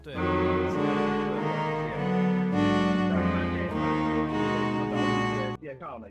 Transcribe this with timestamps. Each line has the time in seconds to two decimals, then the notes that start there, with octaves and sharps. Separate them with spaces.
0.15 F2 D#3 F#3
0.74 D3 G#3 D4 F#4
1.34 D#3 A#3 D#4
1.92 D3 F#3 B3
2.51 G#2 F#3 D4 F#4
3.11 F2 F3 G#3
3.70 D#2 D#3 A#3 D#4
4.29 B2 G#3 D#4 F#4
4.88 A#2 G#3 D4 F#4